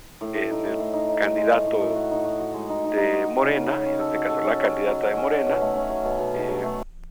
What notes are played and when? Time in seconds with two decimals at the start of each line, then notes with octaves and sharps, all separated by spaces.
0.21 A2
0.35 A2
0.51 D#4
0.65 A2
0.79 A2
0.93 D#4
1.09 D#4
1.23 A2
1.38 G#3
1.52 A2
1.67 A2
1.81 A2
1.95 F#4
2.11 D#4
2.25 F#4
2.40 F#4
2.54 G#3
2.69 D#4
2.84 D#4
2.98 D#4
3.13 F#4
3.28 D#4
3.42 C#3
3.56 D#4
3.71 C#4
3.86 C#4
4.00 A4
4.15 F#4
4.29 A4
4.44 C#4
4.59 C#4
4.73 A4
4.87 F#3
5.02 C#4
5.17 C#4
5.32 C#4
5.47 B2
5.61 A3
5.75 C#4
5.89 F#3
6.05 B2
6.19 B2
6.34 B2
6.48 F#3
6.63 A3